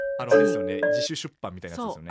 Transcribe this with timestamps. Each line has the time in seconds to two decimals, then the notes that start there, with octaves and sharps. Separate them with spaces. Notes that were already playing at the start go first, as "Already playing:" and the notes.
Already playing: C#5
0.31 D4 A4 C#5
0.83 D5